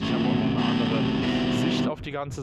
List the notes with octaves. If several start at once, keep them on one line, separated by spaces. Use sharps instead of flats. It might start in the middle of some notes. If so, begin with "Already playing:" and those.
Already playing: D#3 F#3 A3 C#4
A#2
B2
C3
B2 D#3 F#3 A3 C#4
C3
B2 D#3 G3 C4 E4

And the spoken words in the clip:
ich habe auch noch eine andere Sicht auf die ganze